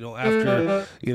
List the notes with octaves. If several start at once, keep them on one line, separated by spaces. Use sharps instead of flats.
A3
G3
E3
G3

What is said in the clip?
know, after you